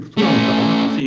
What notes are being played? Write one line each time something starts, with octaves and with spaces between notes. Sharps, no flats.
A3 C#4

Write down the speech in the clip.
Portugal, não está? Sim,